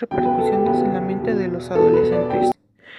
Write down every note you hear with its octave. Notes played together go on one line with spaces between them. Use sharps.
E2 C#3 F#3 G5
B4
A4
G4
E2 C#3 F#3 B4
E2 B2 F#3
E2 B2 F#3 A4
B4
D5
B2 F#3 G5